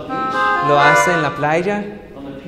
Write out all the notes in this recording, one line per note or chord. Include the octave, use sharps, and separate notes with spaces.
C4
G#4 C5
F4
B4 D5 F5